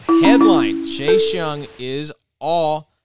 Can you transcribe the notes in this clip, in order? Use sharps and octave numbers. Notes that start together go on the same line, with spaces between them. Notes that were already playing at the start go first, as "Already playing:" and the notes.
E4
C#4
E4
A4